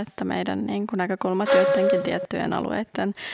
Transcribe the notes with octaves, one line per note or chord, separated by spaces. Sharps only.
C#5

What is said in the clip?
että meidän niin kuin, näkökulmat joidenkin tiettyjen alueiden